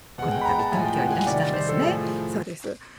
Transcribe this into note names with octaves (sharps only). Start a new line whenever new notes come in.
B2 G#3 F#5
G5
B5
A#5
A5
A2 F3 G#3 G#5
G5
F#5
G#5
C3 D#3 G3 D5
C5
A4
A2 F3 A3 G#4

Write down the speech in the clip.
この度東京いらしたんですね。そうです